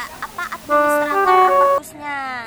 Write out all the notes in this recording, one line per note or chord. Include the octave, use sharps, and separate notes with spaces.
D4
G4
F#4
C#5